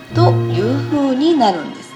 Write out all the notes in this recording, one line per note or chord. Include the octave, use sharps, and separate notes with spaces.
A#2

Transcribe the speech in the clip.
というふうになるんです。